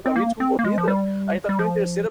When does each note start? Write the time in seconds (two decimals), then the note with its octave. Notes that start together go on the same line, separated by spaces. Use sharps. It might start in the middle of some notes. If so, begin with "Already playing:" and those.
0.06 C4
0.16 A#3
0.40 C4
0.59 A#3
0.64 G#3
0.78 F3
0.88 G3
1.49 G3
1.59 F3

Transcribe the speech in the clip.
para 20 com corrida. A gente está ficando em terceira